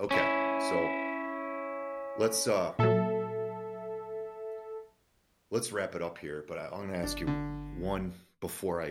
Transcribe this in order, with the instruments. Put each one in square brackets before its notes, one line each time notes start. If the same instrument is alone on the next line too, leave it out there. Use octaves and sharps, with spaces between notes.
[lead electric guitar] C#4 E4
[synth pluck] A#2 F#3 [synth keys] A4 E5
[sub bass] G1 [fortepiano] D4
[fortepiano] D3